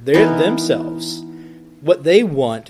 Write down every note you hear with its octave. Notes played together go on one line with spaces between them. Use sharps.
E3 B3 D#4 A#4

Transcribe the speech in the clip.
their, themselves. What they want